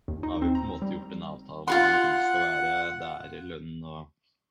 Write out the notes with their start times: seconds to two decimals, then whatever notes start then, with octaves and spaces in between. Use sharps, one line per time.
0.08 D#2
0.23 D#4
0.42 C4
0.55 A#5
0.82 G3
1.68 F4 F#4 F#5 C6